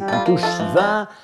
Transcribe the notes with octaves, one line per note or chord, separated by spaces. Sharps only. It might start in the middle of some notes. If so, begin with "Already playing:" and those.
Already playing: G3
F4 A4
F3 A#3
F4 A4
E3
G3 C4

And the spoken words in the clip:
plutôt Shiva,